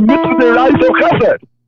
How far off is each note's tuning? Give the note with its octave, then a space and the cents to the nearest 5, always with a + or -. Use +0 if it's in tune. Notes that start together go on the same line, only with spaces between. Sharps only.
E4 -5